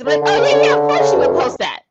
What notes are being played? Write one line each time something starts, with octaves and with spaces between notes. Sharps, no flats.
D3
D3
C#3
D3
C#3
E2
F#2